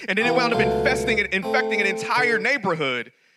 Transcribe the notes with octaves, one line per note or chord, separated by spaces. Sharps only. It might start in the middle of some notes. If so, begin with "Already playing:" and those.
E3 A#3 B3 G4
C#2 B2 F#3 A3 F5 C6
A3 C4
D3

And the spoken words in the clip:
And then it wound up infesting and infecting an entire neighborhood